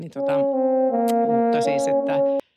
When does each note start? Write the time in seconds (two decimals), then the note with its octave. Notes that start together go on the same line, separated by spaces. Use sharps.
0.17 C#4
0.53 C4
0.91 A#3
1.27 A#3
1.65 C#4
2.03 C#4